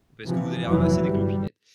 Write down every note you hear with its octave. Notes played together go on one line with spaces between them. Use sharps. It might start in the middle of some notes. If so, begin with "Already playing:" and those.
C3 E3 F3
F1 E3 F#3
G1 G3